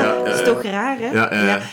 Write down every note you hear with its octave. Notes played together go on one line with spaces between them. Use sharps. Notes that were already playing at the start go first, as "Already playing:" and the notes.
Already playing: F#3 B3 D#4 F#4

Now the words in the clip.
ja, is toch raar, hè?